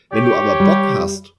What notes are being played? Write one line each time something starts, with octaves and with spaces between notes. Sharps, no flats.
G4 C#5
G3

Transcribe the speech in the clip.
Wenn du aber Bock hast